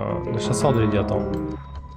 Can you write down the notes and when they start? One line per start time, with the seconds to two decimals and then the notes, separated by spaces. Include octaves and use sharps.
0.09 F3
0.27 G#3
0.44 A2
0.61 A2
0.79 G#2
0.97 G#2
1.14 G3
1.31 D#3